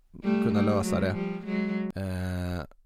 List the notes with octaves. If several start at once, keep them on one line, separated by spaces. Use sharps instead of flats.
G3 A3
G3 A3
F#3 G#3
F3 G3
F#3 G#3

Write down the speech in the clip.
kunna lösa det. Eh,